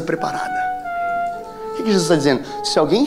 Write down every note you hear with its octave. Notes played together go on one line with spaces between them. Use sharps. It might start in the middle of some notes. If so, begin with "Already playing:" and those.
F#5
F5
A4
G#4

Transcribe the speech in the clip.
preparada. O que Jesus está dizendo? Se alguém